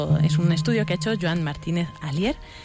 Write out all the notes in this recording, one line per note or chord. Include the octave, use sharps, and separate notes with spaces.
D3 D#3